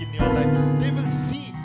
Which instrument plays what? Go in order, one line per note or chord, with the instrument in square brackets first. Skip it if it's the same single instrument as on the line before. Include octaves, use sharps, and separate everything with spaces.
[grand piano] F2 D#3 B3 F4 B4 [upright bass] D3